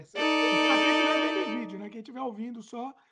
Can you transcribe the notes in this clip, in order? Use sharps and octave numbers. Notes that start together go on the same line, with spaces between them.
D#4 A4 D5